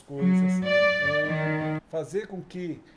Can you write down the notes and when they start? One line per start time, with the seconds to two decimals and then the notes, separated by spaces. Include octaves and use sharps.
0.19 F#3
0.66 D5
1.27 D#3